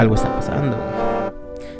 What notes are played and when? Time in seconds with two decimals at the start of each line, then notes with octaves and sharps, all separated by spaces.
0.14 A2 G3 C4
0.96 A#3